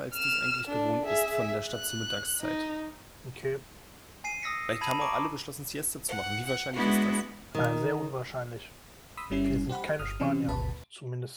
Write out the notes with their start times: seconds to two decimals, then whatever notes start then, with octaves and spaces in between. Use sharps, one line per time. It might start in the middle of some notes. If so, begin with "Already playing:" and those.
0.14 F6 E7
0.67 D4 A4
1.04 G#4 E5
1.69 F#6
2.41 D#4
4.24 G#5 C7 D#7
4.42 D#6 E6 A#6 B6 C#7
4.81 A5 B5 G#6 D#7 E7 F#7
5.01 A#5 C#6 D6 D7
6.08 F#5
6.45 F#5
6.74 G#3 B3 D4 E4 F#4
7.55 D#3
9.17 B5 C6 D#6 E6 B6
9.30 G1 G3 C#4 E4 G#5 C7
9.69 G4 C5 F#5 B5
9.99 G1 D#6 F6
10.20 C3 E3 C4 C#4
10.48 G#1 D2 B2 B4 A5 B5